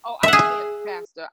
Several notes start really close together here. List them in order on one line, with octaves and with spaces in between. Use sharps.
E5 F#5 G#4